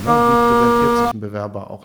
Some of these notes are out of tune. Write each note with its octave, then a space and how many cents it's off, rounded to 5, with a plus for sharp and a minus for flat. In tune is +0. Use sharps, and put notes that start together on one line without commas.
A#3 +25